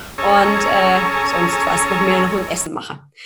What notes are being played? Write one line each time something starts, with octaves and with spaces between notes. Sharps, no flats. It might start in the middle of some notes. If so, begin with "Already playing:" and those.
C#4 G#4 A4 C#5 A#5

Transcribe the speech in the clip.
und äh, sonst was, noch mehr noch ein Essen mache.